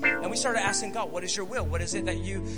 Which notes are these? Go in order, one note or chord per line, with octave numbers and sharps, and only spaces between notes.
D4 A#4 C5 F5 A5
G4